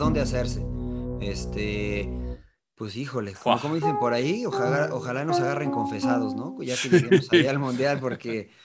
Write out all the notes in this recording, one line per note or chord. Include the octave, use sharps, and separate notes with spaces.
F1 B1 B2 A3
G#4
G4
D#3
F4
C#4
C4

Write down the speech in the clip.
dónde hacerse. Este, pues híjole, como, dicen por ahí, ojalá, ojalá, nos agarren confesados, ¿no? Ya que lleguemos allá al Mundial, porque...